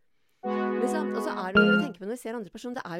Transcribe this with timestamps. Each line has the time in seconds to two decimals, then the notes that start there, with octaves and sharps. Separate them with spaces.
0.43 G#3 B3 F#4
1.55 F3 G#3 F6